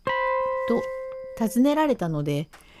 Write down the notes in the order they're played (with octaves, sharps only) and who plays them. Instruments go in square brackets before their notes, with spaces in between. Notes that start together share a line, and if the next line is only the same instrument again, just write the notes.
[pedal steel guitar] C5 B5